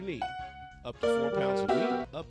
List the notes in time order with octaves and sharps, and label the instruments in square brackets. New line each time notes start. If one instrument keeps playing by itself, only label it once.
[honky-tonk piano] F#5
[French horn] A#3 [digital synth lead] A#4 [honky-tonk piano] D5
[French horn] G3
[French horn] B3 [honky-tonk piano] F#4 G4 E5